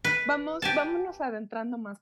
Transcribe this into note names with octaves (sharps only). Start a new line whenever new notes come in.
B4
G4 G#5 A5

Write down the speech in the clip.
vamos, vámonos adentrando más.